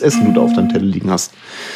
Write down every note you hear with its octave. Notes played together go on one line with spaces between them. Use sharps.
A#3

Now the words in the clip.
Essen du da auf deinem Teller liegen hast.